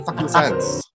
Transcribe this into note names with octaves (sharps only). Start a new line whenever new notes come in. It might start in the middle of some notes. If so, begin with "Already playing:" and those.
Already playing: G4 A4
A#2 F3
F2 D3 F#3 A#4 C5
B4 C#5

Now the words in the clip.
fucking sense.